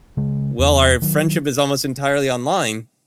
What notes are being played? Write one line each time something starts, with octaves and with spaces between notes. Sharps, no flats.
C#3 G#3
E2
D#3 F#3